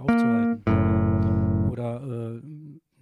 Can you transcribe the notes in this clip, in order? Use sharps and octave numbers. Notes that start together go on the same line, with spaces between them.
A#3
F#1 F#2 A2